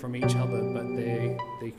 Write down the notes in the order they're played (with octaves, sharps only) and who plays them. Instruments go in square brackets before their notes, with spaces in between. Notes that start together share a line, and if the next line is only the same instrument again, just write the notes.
[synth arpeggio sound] B2 F#3 G4 D5 D7
B5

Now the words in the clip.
from each other, but they, they